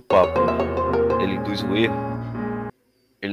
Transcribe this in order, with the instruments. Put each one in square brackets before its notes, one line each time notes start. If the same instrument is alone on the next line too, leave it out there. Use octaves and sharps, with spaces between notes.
[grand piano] E2 [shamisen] C#5
[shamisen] C#5
[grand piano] C3 F3 A#3 [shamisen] C5
[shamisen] E5
[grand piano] E2 [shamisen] C#5
[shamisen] C5
[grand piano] C3 F3 A#3
[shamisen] A#4
[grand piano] A#2 [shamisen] C5
[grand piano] G#3 C#4
A#2
G#3 C#4
A#1
A#2 G#3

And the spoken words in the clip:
Papa ele induz o erro, ele